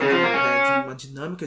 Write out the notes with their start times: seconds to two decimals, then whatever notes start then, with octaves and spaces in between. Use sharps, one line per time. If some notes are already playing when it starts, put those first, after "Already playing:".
0.02 C#3
0.12 F3
0.23 A#3
0.34 C#4